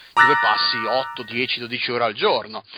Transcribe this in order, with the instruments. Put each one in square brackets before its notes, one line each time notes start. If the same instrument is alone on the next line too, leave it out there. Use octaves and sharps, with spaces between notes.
[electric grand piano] A#5 D6 E6 F#6 A6 A#6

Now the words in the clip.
dove passi 8, 10, 12 ore al giorno.